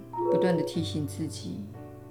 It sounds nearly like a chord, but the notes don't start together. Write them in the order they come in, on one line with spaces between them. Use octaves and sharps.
A#5 F4 G#4 B4 C#5